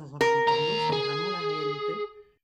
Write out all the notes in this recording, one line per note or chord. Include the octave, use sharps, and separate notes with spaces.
A#4
D#2 A#5
G#4